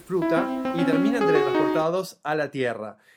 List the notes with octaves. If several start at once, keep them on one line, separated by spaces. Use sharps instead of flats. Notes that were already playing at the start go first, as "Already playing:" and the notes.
E4
C4
C4
C#4
C#4
G#4
F#4
D#4